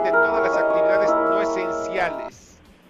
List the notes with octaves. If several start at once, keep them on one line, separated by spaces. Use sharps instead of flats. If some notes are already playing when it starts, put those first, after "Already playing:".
Already playing: G3 B3 E4 G#4
A#4
C#5
D#5
C#5
A#3 E4